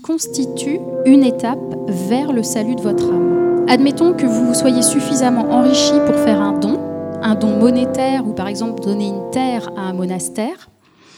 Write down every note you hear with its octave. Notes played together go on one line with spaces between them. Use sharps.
E2 C3 F3 A#4
C5
G4
D2 C3 E3 F4
E4
G1 G2 E3 D4
C4
C2 C3 F3
A#3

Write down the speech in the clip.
constitue une étape vers le salut de votre âme. Admettons que vous soyez suffisamment enrichi pour faire un don, un don monétaire ou par exemple donner une terre à un monastère